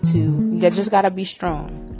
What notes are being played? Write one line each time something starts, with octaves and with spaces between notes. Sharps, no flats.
E3
A2
D3
A3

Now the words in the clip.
to you just got to be strong